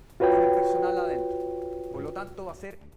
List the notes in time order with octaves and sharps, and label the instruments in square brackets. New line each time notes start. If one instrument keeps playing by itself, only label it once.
[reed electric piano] F4 F#4 B4 C#5 G5